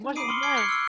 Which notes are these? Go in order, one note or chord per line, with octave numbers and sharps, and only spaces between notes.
B5 D6 D#6 C7 D7 D#7
C6 C#6 F6 C#7 F#7 G7
D6 D#6 F6 G#6 C7 D7
F6 F#6 C7 C#7
E6 F6 C#7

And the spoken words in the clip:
moi j'aime bien